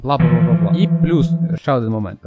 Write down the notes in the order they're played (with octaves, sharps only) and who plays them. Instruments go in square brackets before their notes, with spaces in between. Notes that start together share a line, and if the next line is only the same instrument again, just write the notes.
[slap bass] E3 F3